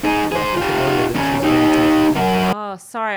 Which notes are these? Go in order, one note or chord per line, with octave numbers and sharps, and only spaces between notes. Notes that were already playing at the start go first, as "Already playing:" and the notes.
D#4 G#4
G#4 C5
F4 G4
D#3 C#4
D#4 G4
F#3 A#4